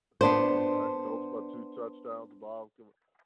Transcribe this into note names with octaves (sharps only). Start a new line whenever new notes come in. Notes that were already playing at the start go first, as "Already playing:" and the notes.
B3 D4 C5